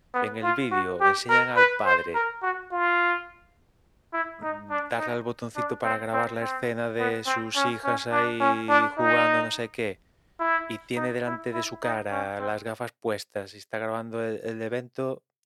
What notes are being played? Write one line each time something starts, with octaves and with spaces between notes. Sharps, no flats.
B3
F4
F#4
G4
A#4
B4
C5
A#4
F#4
F4
E4
D#4
D4
D#4
D4
C4
C4
C4
B3
C4
C#4
C#4
D4
C#4
D4
D#4
E4
D#4
E4
E4
D#4
C#4
C4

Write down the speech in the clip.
en el vídeo enseñan al padre darle al botoncito para grabar la escena de sus hijas ahí jugando no sé qué, y tiene delante de su cara las gafas puestas y está grabando el, evento,